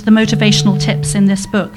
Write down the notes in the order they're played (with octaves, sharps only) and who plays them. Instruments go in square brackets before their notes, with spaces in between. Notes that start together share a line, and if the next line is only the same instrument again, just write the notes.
[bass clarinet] D3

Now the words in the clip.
the motivational tips in this book,